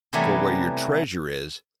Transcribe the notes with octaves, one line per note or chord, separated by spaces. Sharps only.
C3 E3 F#3 G3 A3 B3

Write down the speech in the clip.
"For where your treasure is,